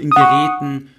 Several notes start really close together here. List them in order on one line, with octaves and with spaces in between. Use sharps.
D#6 F#5 C#6